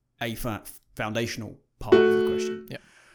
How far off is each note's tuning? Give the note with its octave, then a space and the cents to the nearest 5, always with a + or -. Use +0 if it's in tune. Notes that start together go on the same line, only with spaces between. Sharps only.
A3 +0 F#4 +0